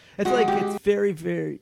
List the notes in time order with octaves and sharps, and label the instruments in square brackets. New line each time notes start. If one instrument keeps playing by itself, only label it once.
[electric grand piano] G#3 [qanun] F#4
[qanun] G4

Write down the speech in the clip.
it's like it's very, very.